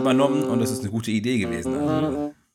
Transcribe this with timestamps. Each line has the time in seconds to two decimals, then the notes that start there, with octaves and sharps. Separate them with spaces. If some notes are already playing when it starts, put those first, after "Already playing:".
Already playing: C3
1.43 A#2
1.64 C3
1.76 D3
1.87 D#3
2.01 D#3
2.09 C3
2.15 D3